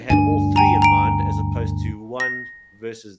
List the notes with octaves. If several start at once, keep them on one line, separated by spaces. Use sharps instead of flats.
D2 G2 D4 G#5
G5 G#5 A#5
A#5 D7
A#6